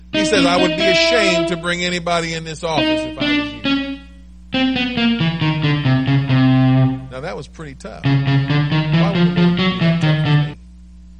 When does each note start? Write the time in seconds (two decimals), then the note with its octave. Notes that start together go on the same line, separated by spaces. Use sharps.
0.14 D#4
0.36 C#4
0.58 D#4
0.80 E4
2.78 D#4
3.21 D4
3.65 C#4
4.54 C4
4.76 B3
4.97 A#3
5.20 E3
5.41 D#3
5.64 D3
5.85 C3
6.07 C#3
6.29 C3
8.05 C#3
8.27 C#3
8.50 D3
8.72 D#3
8.93 E3
9.15 F3
9.37 F3
9.59 F#3
9.81 E3
10.03 D#3
10.25 D3